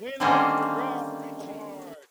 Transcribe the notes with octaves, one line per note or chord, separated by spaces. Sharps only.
D3 D#3 G3 A#3 C4 C#4